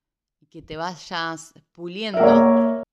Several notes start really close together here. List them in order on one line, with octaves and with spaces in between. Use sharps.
E5 A#4 A#3 C#5